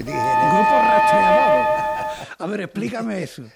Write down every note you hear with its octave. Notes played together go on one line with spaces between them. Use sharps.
D#5 A5